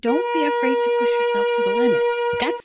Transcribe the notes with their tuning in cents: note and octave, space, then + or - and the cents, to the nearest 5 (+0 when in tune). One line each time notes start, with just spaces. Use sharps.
A#4 +40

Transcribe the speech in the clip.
don't be afraid to push yourself to the limit. That's